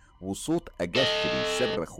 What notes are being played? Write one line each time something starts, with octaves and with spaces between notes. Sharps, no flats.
A4 D#5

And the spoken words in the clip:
وصوت أجش بيصرخ